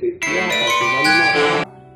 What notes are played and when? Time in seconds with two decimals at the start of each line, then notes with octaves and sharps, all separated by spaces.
0.23 A3 E4 C7
0.50 B4 D5 D7
0.67 C6 C#7
0.82 G4
1.04 G5 F#6 G#6
1.34 D3 E3 F3